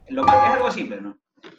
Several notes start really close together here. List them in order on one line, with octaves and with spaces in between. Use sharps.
D6 G#5 C5